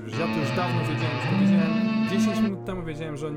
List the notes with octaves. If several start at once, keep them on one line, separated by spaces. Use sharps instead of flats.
A2
B2
A2
B2
G3
A3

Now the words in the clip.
Już ja to już dawno wiedziałem, już to wiedziałem, 10 minut temu wiedziałem, że on